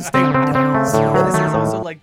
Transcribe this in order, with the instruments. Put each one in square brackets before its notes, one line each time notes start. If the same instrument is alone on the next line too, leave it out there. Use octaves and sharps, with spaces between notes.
[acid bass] C#3 [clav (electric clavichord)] C4
[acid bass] D3
[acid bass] C#3 [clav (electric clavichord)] C4
[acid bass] D3
[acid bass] C#3 [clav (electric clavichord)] C4
[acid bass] D3
[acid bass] C#3 [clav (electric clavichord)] A3
[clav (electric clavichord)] A2 [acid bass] D3
[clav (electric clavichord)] F#3
[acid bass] D#3 [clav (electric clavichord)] A3
[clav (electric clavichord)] A2